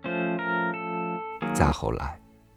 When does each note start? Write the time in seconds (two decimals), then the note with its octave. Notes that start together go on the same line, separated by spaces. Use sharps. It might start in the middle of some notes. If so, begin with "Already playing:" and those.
0.04 F3 A3 C#4 C5
0.39 A#4
0.74 A4
1.42 D#3 F#3 A#3 G#4